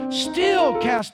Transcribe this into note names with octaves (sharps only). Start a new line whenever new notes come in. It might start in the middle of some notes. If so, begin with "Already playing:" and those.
Already playing: C4 D4
D#4
F4
A#4
A4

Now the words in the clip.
still cast